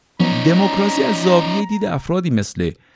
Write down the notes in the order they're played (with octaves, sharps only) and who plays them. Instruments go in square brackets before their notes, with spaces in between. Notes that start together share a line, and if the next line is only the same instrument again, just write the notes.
[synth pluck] F3 F#3 B3 [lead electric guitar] C#4 D#4 [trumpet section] A#5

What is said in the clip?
دموکراسی از زاویه دید افرادی مثل